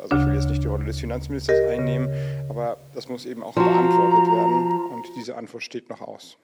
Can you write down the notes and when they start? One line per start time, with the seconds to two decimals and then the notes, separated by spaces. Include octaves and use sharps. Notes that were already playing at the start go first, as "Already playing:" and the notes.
0.11 D2 C#3 D4
1.49 G4 A#4 D#5
1.79 C#3
3.57 F3 F#4 A#5